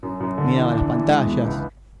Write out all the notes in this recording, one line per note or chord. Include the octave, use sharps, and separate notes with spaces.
F#2
F#2
D3
E3
D4
E3
G#3
B3
C#2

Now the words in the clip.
Miraba las pantallas,